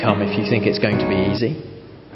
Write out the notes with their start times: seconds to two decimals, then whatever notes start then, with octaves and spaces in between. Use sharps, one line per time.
0.08 G3 G#3 D#4
0.92 C2 B2 F#3 D#4